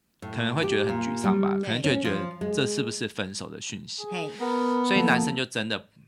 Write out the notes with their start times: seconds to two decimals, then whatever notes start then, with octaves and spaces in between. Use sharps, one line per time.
0.22 A2
0.63 G4
0.89 A#2
1.24 G3
1.84 C#4
2.05 F3
2.41 G#3
3.99 G#4
4.40 B3 A#4
4.96 F3 A#3 A4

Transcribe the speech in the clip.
可能会觉得很沮丧吧，可能就觉得这是不是分手的讯息？所以男生就真的